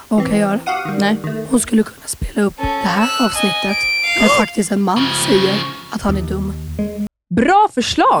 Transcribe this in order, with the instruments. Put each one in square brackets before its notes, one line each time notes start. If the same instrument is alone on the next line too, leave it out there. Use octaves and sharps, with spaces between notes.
[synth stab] E3 C4
F#4 G4 F5 F#5 D#6
D#3 G3
D#3 A3
[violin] C#4 A4
E6 F#6
D#5 G#5
D7
F5
[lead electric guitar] C#3 F3
[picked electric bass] D#2
G#3